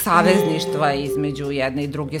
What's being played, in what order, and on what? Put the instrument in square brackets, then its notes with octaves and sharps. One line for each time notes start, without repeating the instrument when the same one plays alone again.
[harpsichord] G#3
[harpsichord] F3 G3 [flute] G#4
[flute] G4
G4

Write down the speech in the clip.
savezništva između jedne i druge